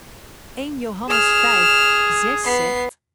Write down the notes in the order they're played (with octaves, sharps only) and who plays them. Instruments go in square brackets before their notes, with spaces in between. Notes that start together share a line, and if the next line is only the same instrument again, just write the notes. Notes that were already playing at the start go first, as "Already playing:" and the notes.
[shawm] G#4 [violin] F6 E7
[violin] B3 C7